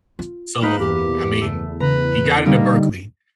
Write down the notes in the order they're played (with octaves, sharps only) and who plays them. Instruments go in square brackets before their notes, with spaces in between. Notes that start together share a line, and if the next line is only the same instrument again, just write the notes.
[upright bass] F4
[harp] A#3 B4 [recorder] D#4
[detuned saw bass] E2 [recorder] G4
[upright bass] C#3 [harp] A3
[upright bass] C#3 D4 [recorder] B4 [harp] A#5
[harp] D3 G3 D#4 [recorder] A#3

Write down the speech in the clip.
So, I mean, he got into Berkeley.